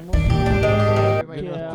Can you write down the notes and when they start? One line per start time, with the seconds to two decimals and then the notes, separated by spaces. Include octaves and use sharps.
0.13 D#3 D4
0.26 A#2 G4
0.46 G#2 D4
0.63 G#3
0.80 G4
0.96 D#3